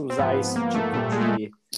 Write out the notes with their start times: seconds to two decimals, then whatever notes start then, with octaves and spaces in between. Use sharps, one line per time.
0.10 C4
0.19 G#2 F3 B3
0.56 A#3
0.74 A3
0.93 A#2 A3
0.96 G3
1.03 A3
1.12 G#3
1.21 A3